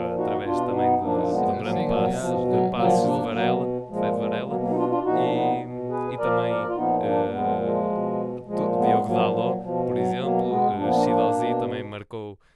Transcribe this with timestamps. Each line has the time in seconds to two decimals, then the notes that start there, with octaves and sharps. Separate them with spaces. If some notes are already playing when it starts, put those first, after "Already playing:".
Already playing: A#2 F3
0.16 D#4 F#4
0.45 B2 D4 F4
0.67 D4
0.74 B3 D#4
1.02 A#2 F3 A#3 D4
1.15 D#4
1.23 D4
1.31 G#3 B3
1.60 A#2 F3 F#3 A#3
1.89 F#3
2.17 B2 F3
2.46 F#3
2.74 A#2 F3 F#3 A#3
3.03 A#3 D4
3.32 B2 F#3 A#3
3.89 A#2 F3 G#3
4.17 F3 G#3
4.46 B2 F#3 A#3
4.61 F#3 A#3
4.70 D#4
4.75 D4 F4
4.89 D4 F4
5.03 A#2 F3 D#4 F#4
5.25 D4
5.32 B3 D#4
5.62 B2
5.89 G#4 B4
6.18 A#2 F3 A#4 D5
6.47 A#4 D5
6.68 F4
6.76 A#2 F3 B3 D#4
7.04 A#3 D4
7.32 A#2 F3 G#3 B3
7.62 F3 G#3
7.90 B2
8.47 A#2 F3 G#3
8.77 G#3 B3
9.05 A#2 F3 F#3 A#3
9.34 F#3
9.62 B2 F3
9.91 F#3
10.19 B2 F#3 A#3
10.47 G#3 B3
10.76 A#2 F3 D4
10.86 B3
10.95 A#3 D4
11.34 B2